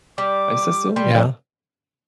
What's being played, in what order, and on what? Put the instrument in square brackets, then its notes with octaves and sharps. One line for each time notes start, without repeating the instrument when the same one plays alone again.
[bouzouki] G3 [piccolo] D6
[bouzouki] G3 [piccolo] C6